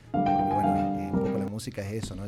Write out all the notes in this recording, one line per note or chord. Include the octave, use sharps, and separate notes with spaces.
D3 G3 F5
G5
G5
G#5
D3 G3 F5
C3 G3 A#4